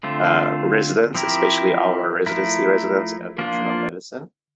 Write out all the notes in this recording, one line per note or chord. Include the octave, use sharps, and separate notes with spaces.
D3 A3 C4 F4
F3 C4 E4 G4 A#4
F3 A3 E4 A#4
F3 A#3 D4 F4